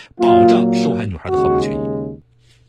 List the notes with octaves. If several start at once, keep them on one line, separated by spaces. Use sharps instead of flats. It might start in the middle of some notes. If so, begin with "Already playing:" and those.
A#2 F#3 A#3 F4
D#2 C#3 G#3 F#4